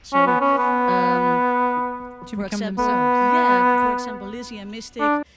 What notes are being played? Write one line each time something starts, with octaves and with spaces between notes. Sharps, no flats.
C#4
B3
C#4
B3
B3
D4